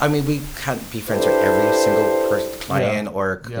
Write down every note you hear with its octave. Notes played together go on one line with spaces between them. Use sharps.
D4 E4 G4 A4 B4 C5